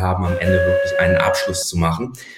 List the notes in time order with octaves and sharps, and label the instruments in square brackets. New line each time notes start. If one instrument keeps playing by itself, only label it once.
[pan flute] C5
C#5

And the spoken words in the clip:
haben, am Ende wirklich einen Abschluss zu machen